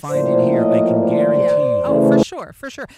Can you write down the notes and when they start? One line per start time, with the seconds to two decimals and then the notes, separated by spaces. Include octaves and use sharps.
0.10 A2 F3 A#3 C5 D5
0.54 C#5 D#5
0.98 C5 D5
1.86 C#3 E3 A3